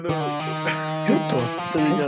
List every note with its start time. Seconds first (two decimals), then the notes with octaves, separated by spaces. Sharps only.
0.09 D#3
0.20 D3
0.40 D#3
1.38 E3
1.58 F3
1.77 F3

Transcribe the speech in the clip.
Bruno. Eu tô. tá Eu